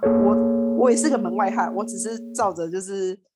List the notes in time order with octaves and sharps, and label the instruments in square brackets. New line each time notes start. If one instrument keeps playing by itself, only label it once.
[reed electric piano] A#3 G#4 A4 C#5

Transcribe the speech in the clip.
我我也是个门外汉，我只是照着就是